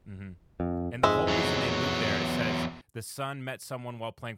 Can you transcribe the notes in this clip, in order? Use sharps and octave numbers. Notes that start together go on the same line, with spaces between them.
F2
F2 G#2 G#3 E5
E2 F#3